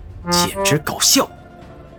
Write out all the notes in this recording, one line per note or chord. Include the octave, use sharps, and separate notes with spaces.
F3
G3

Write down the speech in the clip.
简直搞笑！